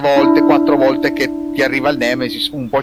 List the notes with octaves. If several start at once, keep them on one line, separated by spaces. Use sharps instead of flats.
D4 E4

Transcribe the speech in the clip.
volte, quattro volte che ti arriva il Nemesis, un po'